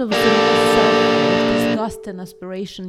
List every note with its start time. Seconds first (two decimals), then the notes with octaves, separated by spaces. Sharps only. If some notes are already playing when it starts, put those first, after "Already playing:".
0.12 A#3 D4 G4 A4